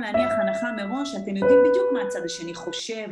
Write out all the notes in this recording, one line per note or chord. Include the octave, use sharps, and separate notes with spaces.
E5
B4